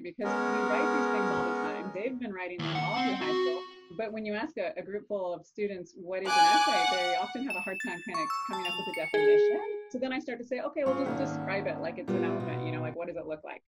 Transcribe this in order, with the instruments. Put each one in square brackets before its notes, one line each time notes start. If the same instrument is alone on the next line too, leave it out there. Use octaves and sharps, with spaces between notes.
[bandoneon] G#3 B3 C#4 A#4
[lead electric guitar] D#2
F#5
C4
F#4
[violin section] G#5 D6 F#6
F#5
[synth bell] E7
A6
C#6
E6
A5
F7
C#7
G#4
[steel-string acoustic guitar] C4 F4 C5 [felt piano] C#4 C#6
[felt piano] G#1 [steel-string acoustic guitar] A#3 C#4 A4
[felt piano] A#2 [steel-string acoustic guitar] G3 B3
[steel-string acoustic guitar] B2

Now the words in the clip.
Because we write these things mm-hmm. all the time. They've been writing them all through high school. But when you ask a, a, group full of students what is an essay, they often have a hard time kind of coming up with a definition. So then I start to say, okay, well, just describe it like it's an elephant, you know, like what does it look like?